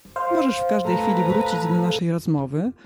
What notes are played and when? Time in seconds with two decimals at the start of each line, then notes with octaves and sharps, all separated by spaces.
0.16 C5 F5
0.85 A2 A4 B4 A#5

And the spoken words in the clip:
Możesz w każdej chwili wrócić do naszej rozmowy.